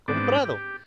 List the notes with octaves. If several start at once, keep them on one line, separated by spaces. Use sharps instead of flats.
G#2 B3 C4 D4 D6
G4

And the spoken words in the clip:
comprado,